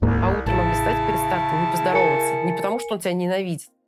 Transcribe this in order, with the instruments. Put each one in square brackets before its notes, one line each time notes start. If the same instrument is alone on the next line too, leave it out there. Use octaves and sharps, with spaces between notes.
[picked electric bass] D1 G#2 A#3 [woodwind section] C2
[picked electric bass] A1 [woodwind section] C#3 E4 A5
[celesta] A#4 G#5 C#7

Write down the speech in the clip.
а утром могли стать перед стартом, не поздороваться. Не потому, что он тебя ненавидит,